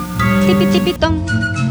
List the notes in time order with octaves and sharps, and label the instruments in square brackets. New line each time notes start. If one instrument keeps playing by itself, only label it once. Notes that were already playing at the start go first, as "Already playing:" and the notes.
[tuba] G3 [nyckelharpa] C#5 [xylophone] D#6 F6 B6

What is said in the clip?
tipi tipitón